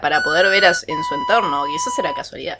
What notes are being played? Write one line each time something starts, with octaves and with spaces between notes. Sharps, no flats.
F#6
B5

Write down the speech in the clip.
para poder ver a- en su entorno, quizás era casualidad.